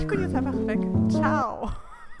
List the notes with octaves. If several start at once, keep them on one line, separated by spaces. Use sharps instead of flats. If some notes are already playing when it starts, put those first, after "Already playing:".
Already playing: D#3
F#2
C4
A3
F#3
A2
D#4